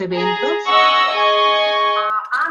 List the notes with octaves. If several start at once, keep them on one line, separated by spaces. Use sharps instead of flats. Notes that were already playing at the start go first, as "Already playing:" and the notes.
G#4 A#5
D#5 F#5 G#5 C#6 E6 A#6
G#4 D#5 G#5 C#6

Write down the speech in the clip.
eventos. Uh,